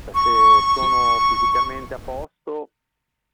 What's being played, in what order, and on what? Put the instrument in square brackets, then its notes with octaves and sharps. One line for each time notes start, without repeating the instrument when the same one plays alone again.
[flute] C#6
C#6